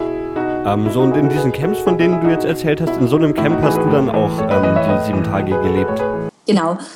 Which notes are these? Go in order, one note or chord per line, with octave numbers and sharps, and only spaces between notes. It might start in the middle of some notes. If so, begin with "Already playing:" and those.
Already playing: B2 E4 G#4
B2 D#4 F#4
B2 E4
D#4 F#4
E4 G#4
F#4 A4
B2 G#4 B4
F#4 A4
B2 E4 G#4
E4 G#4
E4 G#4
D#4 F#4
B2
B2 E4
D#4
A2 E4
D#4 F#4
E3 G#4 B4
G#4 B4
A2
E3
A2 A4 C#5
B4 D#5
E3 B4 D#5
C#5 E5
A2 B4 D#5
E3
B2
G#4 B4
F#4 A4
B4
A2 C#5
G#4 B4
E3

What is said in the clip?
Ähm, so, und in diesen Camps, von denen du jetzt erzählt hast, in so einem Camp hast du dann auch ähm, die sieben Tage gelebt? Genau,